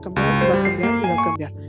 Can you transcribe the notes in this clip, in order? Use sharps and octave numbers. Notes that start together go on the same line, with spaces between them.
C#2
C5
G3
C7
A#3
G#5
C#6